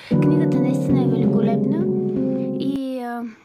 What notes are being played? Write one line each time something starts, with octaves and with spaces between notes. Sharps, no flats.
D3 E3 F#3 A#3 D4 B4
C4
C#3 F#3 A#3 B3 C#4
G3 G#3
F#4
C4